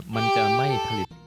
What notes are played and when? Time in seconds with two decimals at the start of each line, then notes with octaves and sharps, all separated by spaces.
0.15 G4
0.70 A4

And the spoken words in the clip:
มันจะไม่ผลิต